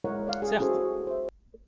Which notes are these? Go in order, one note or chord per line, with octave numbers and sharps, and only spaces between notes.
G#3 E4 A#4 C#5 D#5 F#5
D5 F5 F#5
G#4
C#4 E4 F#4 G#4 A4 C5
F#4
C5 E5